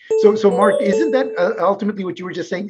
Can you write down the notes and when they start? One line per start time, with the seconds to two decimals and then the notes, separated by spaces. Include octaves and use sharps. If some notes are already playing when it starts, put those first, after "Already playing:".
0.11 A4
0.51 B4
0.62 D5
0.72 C#5
0.93 A4